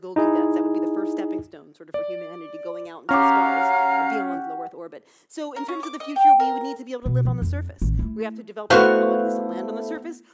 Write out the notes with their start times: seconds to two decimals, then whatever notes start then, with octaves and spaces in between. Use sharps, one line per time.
0.16 D#4 E4 G#4
1.94 D5
3.09 C#4 F#4 G4 F5 A#5 F6
5.56 A#4
5.68 C#4
5.83 D6
6.00 D#5
6.16 G5
6.40 A#4
7.06 B2
7.25 F3 F4
7.42 F2
7.82 A1 D#3
7.99 A3 E4
8.70 A3 B3 E4 F#4 C5 F5 C#6